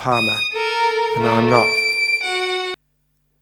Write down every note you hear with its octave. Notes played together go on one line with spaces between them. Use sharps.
D#6
A4 A#4
A3 A#3
D7
F#4 F#5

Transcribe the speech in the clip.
harmer, and now I'm not.